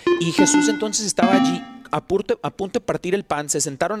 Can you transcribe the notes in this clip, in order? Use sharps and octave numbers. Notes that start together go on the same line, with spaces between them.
F4
D4
D4
A#3
C4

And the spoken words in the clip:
y Jesús entonces estaba allí a punto, a punto de partir el pan, se sentaron